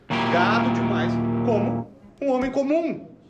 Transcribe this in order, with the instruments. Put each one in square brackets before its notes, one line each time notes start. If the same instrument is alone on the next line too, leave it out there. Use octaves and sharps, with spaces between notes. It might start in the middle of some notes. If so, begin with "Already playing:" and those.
[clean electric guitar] D#2 A#2 F#3 E4 G4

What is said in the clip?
gado demais como um homem comum.